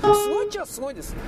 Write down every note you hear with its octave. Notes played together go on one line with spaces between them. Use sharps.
G#4